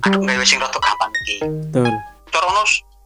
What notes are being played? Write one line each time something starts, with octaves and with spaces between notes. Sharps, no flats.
G3
B5
A#6
D#3
G#5